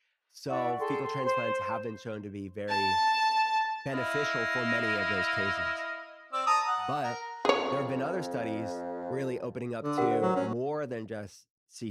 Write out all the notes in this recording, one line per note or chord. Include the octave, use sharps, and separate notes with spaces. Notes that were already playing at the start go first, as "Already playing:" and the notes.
E4 D5 F#5 C#6
G#4 A4 G5 C6
C6
C5 C6
A5
E4 D#5 F5
C4 D5 E6
A5 A#5 D#6
F#5
A#4
F2 G#4 C#5
D3
G4 A#4 F#5
C5 D5
F#3
C#4 C6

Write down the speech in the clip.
So fecal transplants have been shown to be very beneficial for many of those cases. But there have been other studies really opening up to more than just C.